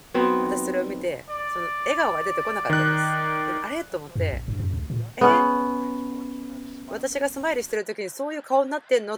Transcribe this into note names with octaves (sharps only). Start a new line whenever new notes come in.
F#3 B3 C4 D#4
D5
D#3 F#6
F#2
A#1
G2
F#2
D2
A#2
B3 C#4